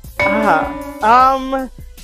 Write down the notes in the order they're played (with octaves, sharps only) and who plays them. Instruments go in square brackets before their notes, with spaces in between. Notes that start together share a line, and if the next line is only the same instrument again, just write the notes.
[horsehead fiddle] C#4 D4 [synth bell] D5 B5 [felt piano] C#7